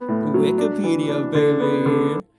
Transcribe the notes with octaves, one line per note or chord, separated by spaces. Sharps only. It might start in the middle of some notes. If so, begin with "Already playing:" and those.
Already playing: B3
A2
F#3
D4
E3
D4
D3
B3
D3